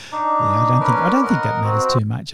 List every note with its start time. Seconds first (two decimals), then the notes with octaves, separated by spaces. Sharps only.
0.12 D4 D#4
0.81 C#4 D4 A#4 B4
1.23 A#4 D#5 F#5
1.64 C4 F#4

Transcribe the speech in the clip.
Yeah, I don't think I don't think that matters too much.